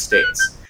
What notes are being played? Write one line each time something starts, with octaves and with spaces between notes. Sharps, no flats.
G6
F#6
G6